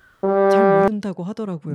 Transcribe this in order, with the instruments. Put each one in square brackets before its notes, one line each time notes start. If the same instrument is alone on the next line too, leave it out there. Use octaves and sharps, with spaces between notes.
[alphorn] G3